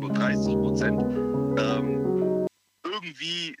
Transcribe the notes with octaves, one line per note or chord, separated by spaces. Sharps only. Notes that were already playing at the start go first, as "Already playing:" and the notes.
Already playing: C#3
G#3
D#2
D#2
C#3
G#3
B3
G#4
C#3
B4
B3
G#4
F#3
D#4